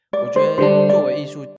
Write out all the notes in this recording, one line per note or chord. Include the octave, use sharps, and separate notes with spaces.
D5
C5
D3 G3 D4 C5
D5